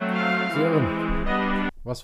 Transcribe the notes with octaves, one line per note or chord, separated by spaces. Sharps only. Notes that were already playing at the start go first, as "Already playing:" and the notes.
Already playing: F#3 A3 C4
F5
E3 G#3 C4
G3 B3 D4 D#5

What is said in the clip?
Sören, was